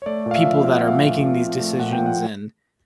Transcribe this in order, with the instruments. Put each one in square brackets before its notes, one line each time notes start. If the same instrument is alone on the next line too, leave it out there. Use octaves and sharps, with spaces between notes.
[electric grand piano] C#5
A3 D5
A#2
F5
E5
F3
C4 F5
F#5
A3 F5
A#2
F3
C4
A3
A#2 F#5
G5
F3
F#5